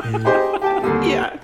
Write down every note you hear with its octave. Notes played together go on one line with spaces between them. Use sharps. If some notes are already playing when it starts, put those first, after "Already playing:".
D#4 G4 G#4 C5 D#5
G4 G5 A5
D#2 D3 G3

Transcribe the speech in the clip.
Yeah.